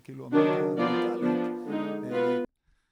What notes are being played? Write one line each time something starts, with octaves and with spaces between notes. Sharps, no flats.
D#3 F#3 D4 F#4
F3 B3 F4 A#4 D5
F3 B3 D4
D3 G#3 D#4
B3 F4 B4